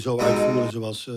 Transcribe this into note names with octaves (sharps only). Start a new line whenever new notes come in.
B2 G#3 D#4 A4